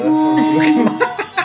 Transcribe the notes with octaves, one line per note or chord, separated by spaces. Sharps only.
D#4